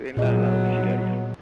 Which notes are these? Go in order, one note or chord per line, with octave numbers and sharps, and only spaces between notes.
A#2 F#3 B3 G#4 D#5